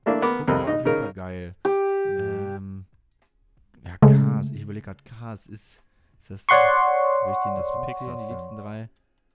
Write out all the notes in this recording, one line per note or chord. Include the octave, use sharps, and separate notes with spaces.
A3 A#3 D4 E4
B3 A#4 D6
C2 F2 A#4 D#5
D#4 D#5
C#3 D#4 A#4
G4
C#3 G#3 A3
C#5 D5 F#5 C6 C#6